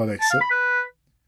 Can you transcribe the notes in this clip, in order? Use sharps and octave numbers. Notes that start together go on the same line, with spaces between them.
A5
F5
B5
B4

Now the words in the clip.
avec ça.